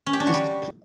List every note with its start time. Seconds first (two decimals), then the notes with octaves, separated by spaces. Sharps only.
0.06 C#4
0.13 G4
0.20 D4
0.27 F#4
0.34 G3